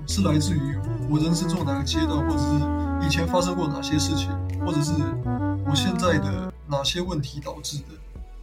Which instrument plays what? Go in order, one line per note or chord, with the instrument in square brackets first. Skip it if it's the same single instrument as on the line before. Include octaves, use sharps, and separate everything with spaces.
[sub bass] E2
[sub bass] F#2 [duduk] E4
[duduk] D4
E4
[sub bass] G2 [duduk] D4
[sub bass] A#2 [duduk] E4
[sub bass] B2 [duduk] D4
[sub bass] C#3
[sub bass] E3 [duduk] D4
[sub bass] E3 [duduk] E4
[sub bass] G2 [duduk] C#4
[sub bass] E2
[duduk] E4
D4
E4
D4
D4
C#4
C#4
B3
C#4
[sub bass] F#2
[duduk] D4
E4
[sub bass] F#2 [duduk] D4
[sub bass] G2 [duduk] E4
[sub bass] B2
[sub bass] A#2 [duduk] B3
[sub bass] G2 [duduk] D4
[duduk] C#4
B3
A#3
[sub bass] F#2 [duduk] G3
[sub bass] G2
[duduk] F#3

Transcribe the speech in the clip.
是来自于我人生中的哪个阶段，或者是以前发生过哪些事情，或者是我现在的哪些问题导致的？